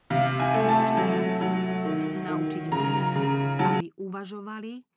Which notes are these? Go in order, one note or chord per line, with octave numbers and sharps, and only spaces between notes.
C3 F5
G#5
A3
A5
F#3
F#3
D#3
D#3
C#3 A#5
C#3
F#3 A5